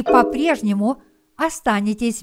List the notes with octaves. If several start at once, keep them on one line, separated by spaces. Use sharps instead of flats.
D#4 G4 G#4 B4 E5 F5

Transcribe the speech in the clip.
по-прежнему останетесь